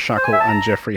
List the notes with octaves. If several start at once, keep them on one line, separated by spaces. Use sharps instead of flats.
C5
G#5
E5
A5
A#5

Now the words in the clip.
Shackle and Jeffrey